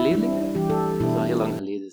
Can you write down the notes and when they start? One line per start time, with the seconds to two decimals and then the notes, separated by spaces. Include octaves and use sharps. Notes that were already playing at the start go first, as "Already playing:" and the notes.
Already playing: E4
0.11 G3 D4
0.55 E3 G3 E4 G4
0.70 A4
1.00 B2 B3 D4 E4